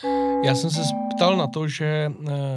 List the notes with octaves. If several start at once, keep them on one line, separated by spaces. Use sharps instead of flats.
C#4 B4 G#5
A3 B3 D5 G5